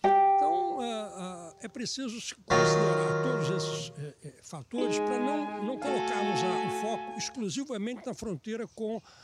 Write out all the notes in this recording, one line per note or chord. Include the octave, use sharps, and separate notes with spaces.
G4 G5
D#3 F#3 F4
G#3 D#4 G#4 G#5
A3 F#4 A4 F5 G#5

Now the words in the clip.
Então, é preciso considerar todos esses uh, fatores para não, não colocarmos a, o foco exclusivamente na fronteira com